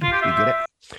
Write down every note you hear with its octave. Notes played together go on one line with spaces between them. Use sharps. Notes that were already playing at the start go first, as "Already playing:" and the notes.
F4
G4
E5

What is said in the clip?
Do you get it?